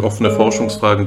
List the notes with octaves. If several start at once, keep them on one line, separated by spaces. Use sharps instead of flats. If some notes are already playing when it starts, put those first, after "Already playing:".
G#3 A4 C#5